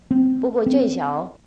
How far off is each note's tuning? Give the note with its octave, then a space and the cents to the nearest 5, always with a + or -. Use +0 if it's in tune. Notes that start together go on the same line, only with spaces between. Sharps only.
C4 -15
C4 -25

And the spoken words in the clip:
不过最少